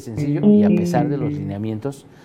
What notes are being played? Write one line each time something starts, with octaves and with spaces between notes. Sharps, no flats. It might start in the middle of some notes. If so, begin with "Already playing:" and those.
D3
G#3
F3
D3
D3